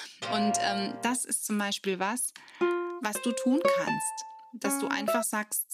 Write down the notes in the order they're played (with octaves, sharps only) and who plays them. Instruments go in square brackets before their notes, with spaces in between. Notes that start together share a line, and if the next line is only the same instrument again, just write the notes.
[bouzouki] A#2 F3 G3 A#3
[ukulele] F4
C5
C#5
A5
C#4
E5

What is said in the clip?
Und ähm, das ist zum Beispiel was, was du tun kannst dass du einfach sagst,